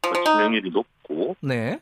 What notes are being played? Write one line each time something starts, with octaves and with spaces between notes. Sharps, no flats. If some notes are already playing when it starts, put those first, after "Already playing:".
F3
F3
D#4